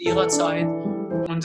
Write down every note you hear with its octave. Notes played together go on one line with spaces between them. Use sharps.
E3 A4
D4
E3
G3
E3 C5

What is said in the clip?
ihrer Zeit und